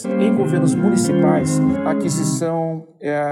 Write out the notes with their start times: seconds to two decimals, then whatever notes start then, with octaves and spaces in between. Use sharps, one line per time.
0.04 G3 A#3 C#4 G4 C5
0.37 C3 D#3 G#3 C4 G4
0.70 A#2 G3 A#3 F4
1.03 D#3 G3 C#4 F4 C5
1.36 F2 D#3 G#3 C4
1.69 G#3 C#4 G#4 C#5
2.02 C3 D#3 G3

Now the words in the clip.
Em governos municipais, a aquisição é,